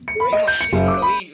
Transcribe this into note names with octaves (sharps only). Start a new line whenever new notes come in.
C#7
B5
D#5
G6
C#7
F#1
D6
B5